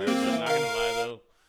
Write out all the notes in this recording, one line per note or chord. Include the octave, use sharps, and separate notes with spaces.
A#3 C4
A#4 F5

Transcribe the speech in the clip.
Dude, but so, not gonna lie though,